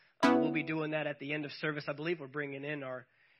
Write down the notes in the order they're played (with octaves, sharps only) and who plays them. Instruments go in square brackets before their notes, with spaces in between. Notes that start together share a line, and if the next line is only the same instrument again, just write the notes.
[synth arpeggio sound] B3 C#4 E4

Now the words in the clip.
Uh, we'll be doing that at the end of service. I believe we're bringing in our